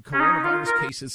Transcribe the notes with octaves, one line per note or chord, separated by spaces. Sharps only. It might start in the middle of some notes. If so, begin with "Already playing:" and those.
C#4
D#4
F4
A#4